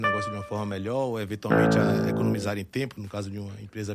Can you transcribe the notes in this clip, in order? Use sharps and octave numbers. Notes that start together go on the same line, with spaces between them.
D5
A1